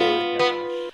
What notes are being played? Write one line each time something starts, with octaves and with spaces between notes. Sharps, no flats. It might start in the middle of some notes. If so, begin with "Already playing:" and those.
Already playing: B3 F4
B3